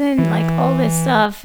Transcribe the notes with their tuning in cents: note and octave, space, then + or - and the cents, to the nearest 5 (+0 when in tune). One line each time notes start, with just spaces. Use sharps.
E3 -5